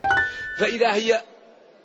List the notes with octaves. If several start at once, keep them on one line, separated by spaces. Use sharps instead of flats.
G5
F#6
A6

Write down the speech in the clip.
فإذا هي